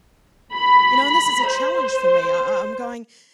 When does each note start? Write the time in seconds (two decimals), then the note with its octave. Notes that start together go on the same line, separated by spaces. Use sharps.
0.53 B5
1.48 C5